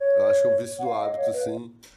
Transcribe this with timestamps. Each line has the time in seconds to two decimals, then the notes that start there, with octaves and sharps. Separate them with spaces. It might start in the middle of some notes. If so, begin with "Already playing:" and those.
Already playing: C#5
0.79 F#5
0.85 F5
1.01 D#5
1.17 C#5
1.33 B4